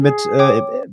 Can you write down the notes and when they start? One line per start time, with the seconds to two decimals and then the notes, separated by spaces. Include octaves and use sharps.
0.01 G#4
0.39 C#5 G5 D6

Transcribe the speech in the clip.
mit äh,